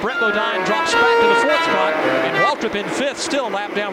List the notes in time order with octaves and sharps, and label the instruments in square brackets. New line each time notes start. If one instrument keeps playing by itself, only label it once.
[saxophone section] F5
G#3
F#3
E4
A#4
E4
D#3
C3
G4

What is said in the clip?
Brett Bodine drops back to the fourth spot, and Waltrip in fifth, still lap down